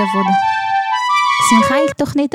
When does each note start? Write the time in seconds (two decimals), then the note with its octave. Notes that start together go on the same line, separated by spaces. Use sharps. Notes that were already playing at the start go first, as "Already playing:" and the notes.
Already playing: A5 B5 C#6
0.25 G5
0.41 A5
0.91 B5
1.09 D6
1.25 C#6
1.36 C#6
1.48 B5
1.59 C#5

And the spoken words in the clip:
עבודה, שמחה היא תוכנית